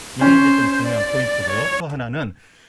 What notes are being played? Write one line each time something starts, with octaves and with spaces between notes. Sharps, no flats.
C#4 C5
D5
C#5